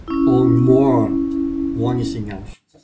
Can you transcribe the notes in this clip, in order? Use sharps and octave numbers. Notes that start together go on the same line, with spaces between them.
C#4 E4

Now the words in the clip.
own more. One is enough,